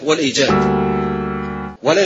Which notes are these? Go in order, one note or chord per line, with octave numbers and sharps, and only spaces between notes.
D2 G3 A#3 E6